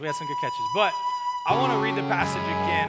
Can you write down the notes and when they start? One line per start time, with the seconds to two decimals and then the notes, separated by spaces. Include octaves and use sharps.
0.06 B5
1.50 C#3 C#4 F#4 G4 A4
2.21 F#2 G#3 G#5 B5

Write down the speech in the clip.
We had some good catches. But I want to read the passage again.